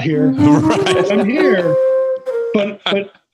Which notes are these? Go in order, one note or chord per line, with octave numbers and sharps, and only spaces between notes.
C4
D4
D#4
G4
F#4
G4
F#4
C5
C5
A#4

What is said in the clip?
here. right. I'm here. But but